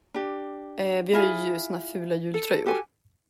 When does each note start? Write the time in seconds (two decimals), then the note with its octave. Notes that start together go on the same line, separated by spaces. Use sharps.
0.14 D4 G4
1.13 E4 F4 G#4
2.34 A4
2.66 F#4 G4 A4 G#5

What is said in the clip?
Eh, vi har ju såna här fula jultröjor.